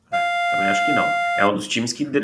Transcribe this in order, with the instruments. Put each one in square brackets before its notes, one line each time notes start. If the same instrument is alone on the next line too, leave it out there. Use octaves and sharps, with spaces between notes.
[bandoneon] F5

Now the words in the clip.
É, também acho que não. É um dos times que,